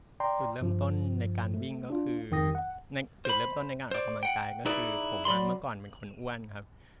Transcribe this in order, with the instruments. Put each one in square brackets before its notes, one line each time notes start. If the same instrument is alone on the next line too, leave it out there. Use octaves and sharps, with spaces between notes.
[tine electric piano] D5 G5 A#5 C6
G2 F3
A3
D4 F4
F2 D#3 G5 D#6 A#6
F#5
[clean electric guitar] C5 B5
C5 D5
F#5 G5
D#4 E4 G#4 B4 D5
F#3 D5 B5 C6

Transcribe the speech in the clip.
จุดเริ่มต้นในการวิ่งก็คือในจุดเริ่มต้นในการออกกำลังกายก็คือ ผมเมื่อก่อนเป็นคนอ้วนครับ